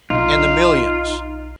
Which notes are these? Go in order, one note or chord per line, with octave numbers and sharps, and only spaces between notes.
B1 D#4 F4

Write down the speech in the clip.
in the millions,